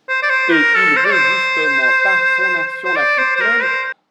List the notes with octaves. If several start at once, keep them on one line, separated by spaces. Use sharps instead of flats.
C5
D5
C5
A#4
A4
C5
D5
C5
C5
D5
C5
C5
A#4
C5